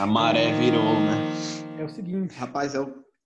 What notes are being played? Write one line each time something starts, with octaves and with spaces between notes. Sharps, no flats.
D#3 F3 A#3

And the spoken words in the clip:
A maré virou, né? É o seguinte. Rapaz, é o,